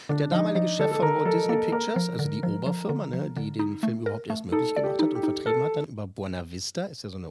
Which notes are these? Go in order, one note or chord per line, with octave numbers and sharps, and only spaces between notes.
D3 D4
F3 D#4
F3 D#4
D3 A4
A4
D3 A#4
F3 A4
A#3 A4
A#3 A#4
F3
D3
F3
F3
D3
F3
D3
D#4
A3
A#4
A3
D#4 A4
D5
G4
D#4
G4
D#4
A4 A#4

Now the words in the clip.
Der damalige Chef von Walt Disney Pictures, also die Oberfirma, ne, die den Film überhaupt erst möglich gemacht hat und vertrieben hat, dann über Buena Vista, ist ja so eine